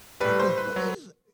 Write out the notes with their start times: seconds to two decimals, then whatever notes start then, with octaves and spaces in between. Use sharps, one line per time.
0.20 A2 G3 B4
0.39 C5
0.58 B4
0.76 F#3